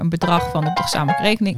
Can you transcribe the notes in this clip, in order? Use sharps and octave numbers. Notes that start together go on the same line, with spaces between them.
A3 G5 B5
B4 F#5 G5
C4 F#5
F5 G5 B5 C6
C4 C#4
C#5 F5 G#5